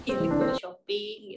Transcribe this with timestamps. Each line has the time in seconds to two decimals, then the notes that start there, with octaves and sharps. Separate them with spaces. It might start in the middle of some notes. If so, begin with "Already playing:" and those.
0.09 C4
0.20 E3
0.31 D4
0.41 C4